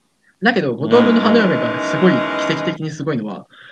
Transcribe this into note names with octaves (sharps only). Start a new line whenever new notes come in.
F#2 B2 D#3 E3 G#3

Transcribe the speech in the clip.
だけど、五等分の花嫁がすごい、奇跡的にすごいのは、